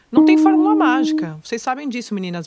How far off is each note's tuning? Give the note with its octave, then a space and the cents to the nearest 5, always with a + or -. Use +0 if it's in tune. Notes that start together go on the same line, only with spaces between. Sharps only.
D#4 +0